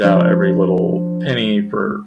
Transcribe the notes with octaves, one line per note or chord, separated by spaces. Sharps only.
F3 D4 C5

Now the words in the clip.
out every little penny for